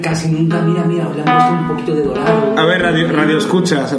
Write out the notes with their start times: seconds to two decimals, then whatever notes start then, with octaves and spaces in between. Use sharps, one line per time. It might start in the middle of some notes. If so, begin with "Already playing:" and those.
0.11 A3
0.50 G#3
1.27 B3
1.65 B3
2.04 A3
2.15 G#3
2.26 A3
2.81 B3
3.19 G#3